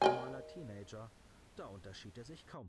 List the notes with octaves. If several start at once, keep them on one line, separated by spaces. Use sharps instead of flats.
A#4 D#5 G#5